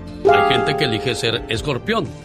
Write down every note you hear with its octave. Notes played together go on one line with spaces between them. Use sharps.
G4 G#4 F5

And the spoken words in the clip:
Hay gente que elige ser escorpión